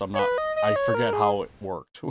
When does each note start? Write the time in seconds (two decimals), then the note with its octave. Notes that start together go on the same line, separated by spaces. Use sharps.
0.14 C#5
0.19 B4
0.38 D#5
0.56 D#5
0.76 C#5
0.94 A#4
1.13 G#4